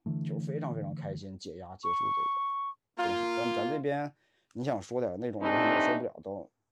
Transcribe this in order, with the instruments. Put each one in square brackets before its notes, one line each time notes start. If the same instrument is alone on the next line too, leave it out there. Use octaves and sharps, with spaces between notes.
[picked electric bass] D3 E3 A3
[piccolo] C#6
[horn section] A#3 F4
[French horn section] C3 E3 A3 C4 D4 D#4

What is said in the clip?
就是非常非常开心，解压结束这个东西。但咱这边你想说点那种东西你也说不了都，